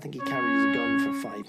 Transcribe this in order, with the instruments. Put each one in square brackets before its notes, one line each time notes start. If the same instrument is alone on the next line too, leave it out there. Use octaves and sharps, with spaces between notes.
[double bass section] C#4 [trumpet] C#5